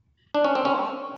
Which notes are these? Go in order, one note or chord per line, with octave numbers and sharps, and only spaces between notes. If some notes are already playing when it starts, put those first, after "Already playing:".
D4
C#4
C4
C#4